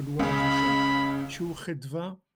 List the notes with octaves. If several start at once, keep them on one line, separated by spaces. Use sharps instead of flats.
C#2 C#3 C#4 B5